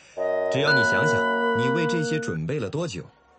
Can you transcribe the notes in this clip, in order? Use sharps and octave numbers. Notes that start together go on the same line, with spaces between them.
F#2 D#5
A#3 B5 F#6